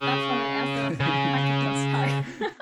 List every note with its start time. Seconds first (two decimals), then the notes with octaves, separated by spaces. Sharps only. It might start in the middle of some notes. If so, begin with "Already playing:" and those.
Already playing: C#3
1.00 C#3